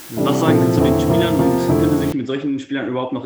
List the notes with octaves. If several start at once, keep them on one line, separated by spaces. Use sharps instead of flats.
C3 E3 G3 D4 A4
A#2 F3 C4 E4 A4
E2 D3 A3 C4 E4
A2 F3 A#3 F4
C3 F3 A#3 F4
F2 D3 A3 E4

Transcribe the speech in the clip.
Was sagen Sie zu den Spielern und können Sie sich mit solchen Spielern überhaupt noch